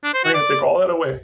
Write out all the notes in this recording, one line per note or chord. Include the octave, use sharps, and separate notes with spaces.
D4
C5
F#4
D5